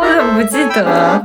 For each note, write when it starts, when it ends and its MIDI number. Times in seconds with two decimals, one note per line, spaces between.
0.01 0.13 63
0.01 0.13 64
0.01 0.13 67
0.01 0.13 70
0.01 0.13 76
0.01 0.13 82
0.18 0.37 69
0.18 0.37 72
0.18 0.37 76
0.39 0.49 76
0.53 0.68 69
0.53 0.68 73
0.53 0.68 80
0.70 0.79 79
0.70 0.79 83
0.70 0.79 88
0.85 1.17 59
0.85 1.17 61
0.85 1.17 62
0.85 1.17 67
0.85 1.17 68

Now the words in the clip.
我怎么不记得？